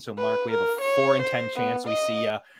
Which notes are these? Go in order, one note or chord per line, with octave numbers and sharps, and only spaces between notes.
B4
A#4
C#5
C5
B3
D#5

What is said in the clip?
So, Mark, we have a four in 10 chance we see you